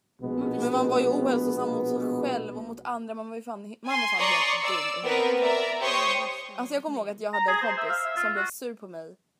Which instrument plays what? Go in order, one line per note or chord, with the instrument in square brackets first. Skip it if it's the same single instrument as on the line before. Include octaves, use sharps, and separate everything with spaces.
[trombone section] A#1 B2 G#3 B3
[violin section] G#5 C6
C#5 D5 A#5 C6 C#6 D#6
D5 E6
B3 C4 A#4 B4
A#4 D5 E5 A#5
G4 C5 C#5 C6 C#6 D#6
[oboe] A#5
G#4
C5
E5
F5
E5
F4
F#4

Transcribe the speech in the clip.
Man visste Men man inte var ju vad- ohälsosam mot sig själv och mot andra. Man var ju fan, man var fan helt dum i huvudet. Det var det värsta Alltså jag kommer ihåg att jag hade en kompis som blev sur på mig